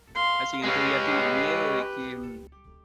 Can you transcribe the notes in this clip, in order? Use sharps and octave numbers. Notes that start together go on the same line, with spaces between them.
F5 C6
G#3 C#4 G4 B4